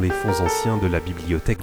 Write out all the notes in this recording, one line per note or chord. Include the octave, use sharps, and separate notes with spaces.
G4
A#4
A4